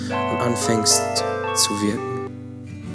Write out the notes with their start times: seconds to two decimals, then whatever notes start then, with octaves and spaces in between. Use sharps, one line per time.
0.10 B4 C#5 E5 F#5 A5 C6
0.62 G#4 F5 B5 E6
0.90 A#4 D5 E5 F5 A5
1.16 A4 B4 C5 D6
1.44 A5 C#6
1.97 G4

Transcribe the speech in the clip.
und anfängst zu wirken.